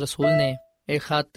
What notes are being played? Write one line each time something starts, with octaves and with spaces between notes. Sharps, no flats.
E5